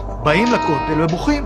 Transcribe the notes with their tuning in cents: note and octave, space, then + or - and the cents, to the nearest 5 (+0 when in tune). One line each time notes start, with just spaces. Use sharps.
D#4 +0